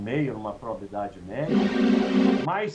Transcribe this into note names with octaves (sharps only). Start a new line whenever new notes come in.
G3 G#3 A#3 C4 F#4 G4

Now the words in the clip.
meio, numa probabilidade média, mas